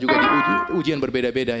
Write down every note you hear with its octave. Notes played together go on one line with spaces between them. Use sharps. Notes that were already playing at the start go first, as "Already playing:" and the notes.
D#4
D4
B4
G#4
F4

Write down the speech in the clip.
juga diuji, ujian berbeda-beda